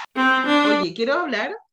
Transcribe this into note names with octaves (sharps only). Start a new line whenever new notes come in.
C4
D4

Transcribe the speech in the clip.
Oye, quiero hablar